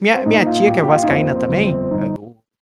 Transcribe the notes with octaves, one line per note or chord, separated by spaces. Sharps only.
C4
A#2 D#4
F4
A#2 G4
G4
F4
D#4
F2 C4
C4
G1
C4
G1 D#4